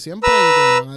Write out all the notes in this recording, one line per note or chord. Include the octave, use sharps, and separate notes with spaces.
B4 A#5 E6